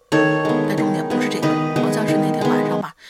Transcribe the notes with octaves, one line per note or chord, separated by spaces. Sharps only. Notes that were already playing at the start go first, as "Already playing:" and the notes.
D#3 A4 C#5
G#3 B3
D#3
G#3 B3
D#3 B4 D#5
G#3 B3
D#3
G#3 B3